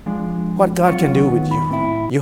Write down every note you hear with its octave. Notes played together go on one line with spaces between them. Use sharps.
F3 G#3 D4
F#3 C4 F4 C#5
D#3 B3
B5
A2 C4 E4